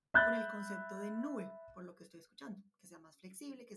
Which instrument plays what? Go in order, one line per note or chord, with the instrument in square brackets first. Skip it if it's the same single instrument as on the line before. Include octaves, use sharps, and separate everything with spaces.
[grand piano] E5 B5 F#6 G6 A6